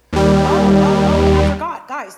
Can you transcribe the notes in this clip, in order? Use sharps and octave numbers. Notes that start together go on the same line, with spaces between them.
D#2 G3